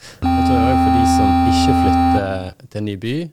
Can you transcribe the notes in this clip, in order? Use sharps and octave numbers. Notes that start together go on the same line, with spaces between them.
E2 C4 G5